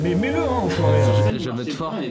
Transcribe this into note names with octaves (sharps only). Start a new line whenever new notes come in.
F#2
F#2
F#2
F2
F#2
G#2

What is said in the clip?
mais mets-le hein, en soirée. hein. Vais mettre fort.